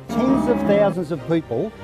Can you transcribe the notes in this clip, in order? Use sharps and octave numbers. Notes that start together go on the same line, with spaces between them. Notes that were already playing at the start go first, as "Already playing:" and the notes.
D2 A#3
D2 D#4
G#2 C#4
E3